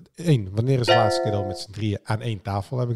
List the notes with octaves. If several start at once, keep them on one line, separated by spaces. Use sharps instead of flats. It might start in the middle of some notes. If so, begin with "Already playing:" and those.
F4 C5 E5 F#5 A6